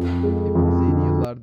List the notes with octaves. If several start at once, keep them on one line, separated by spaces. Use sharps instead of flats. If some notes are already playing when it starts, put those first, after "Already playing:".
Already playing: F2
G#3
F2
D3